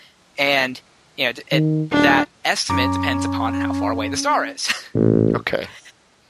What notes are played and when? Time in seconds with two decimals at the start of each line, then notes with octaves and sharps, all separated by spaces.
1.52 D#3
1.91 D#1 D4
2.69 F#2 C#4 A#5 D6
4.95 A1 A#2